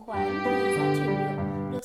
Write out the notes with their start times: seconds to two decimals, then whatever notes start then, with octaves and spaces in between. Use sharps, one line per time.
0.13 G2 G4
0.45 B3
0.76 D3
1.08 G3
1.38 G2